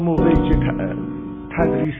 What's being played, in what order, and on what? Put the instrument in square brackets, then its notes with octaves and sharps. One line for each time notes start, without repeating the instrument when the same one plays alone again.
[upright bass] D3 [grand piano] F#3 A#3 D4 F#4 B4
[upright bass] C#3
C3
[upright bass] C#3 [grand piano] G3 B3 D#4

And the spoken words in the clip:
موقعی که تدریس